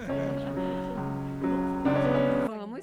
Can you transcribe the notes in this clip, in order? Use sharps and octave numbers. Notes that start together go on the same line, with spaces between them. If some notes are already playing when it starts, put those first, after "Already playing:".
C#2 C#4
C#3 F#3
C#2
C#3 F#3
C#2 D4
C#4
B3
C#4
C#3